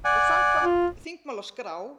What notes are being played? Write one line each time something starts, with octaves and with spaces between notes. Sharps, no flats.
D5 F#5 G#5
F4